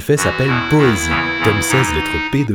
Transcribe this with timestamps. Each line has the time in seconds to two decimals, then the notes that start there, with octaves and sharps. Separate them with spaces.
0.16 F#2 E3 F#4
0.47 E2 B2 E4
0.77 D#2 D#3 E4
1.08 E2 C#3 E3
1.38 E2 C#3 E3
1.69 G#2 E3 D#4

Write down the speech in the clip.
fait s'appelle poésie. Tome 16, lettre P de